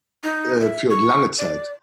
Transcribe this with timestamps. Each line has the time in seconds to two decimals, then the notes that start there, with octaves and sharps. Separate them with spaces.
0.23 D#4
0.60 E5
0.90 C#6
1.39 D5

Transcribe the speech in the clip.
äh, für lange Zeit.